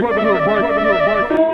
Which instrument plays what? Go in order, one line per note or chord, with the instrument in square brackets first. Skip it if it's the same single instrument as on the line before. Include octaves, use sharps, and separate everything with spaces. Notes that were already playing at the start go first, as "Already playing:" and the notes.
[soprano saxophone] D5
E5
D5
E5
D5
E5
D5
E5
D5
E5
D5
E5
D5
E5
D5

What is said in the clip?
Brotherhood, right?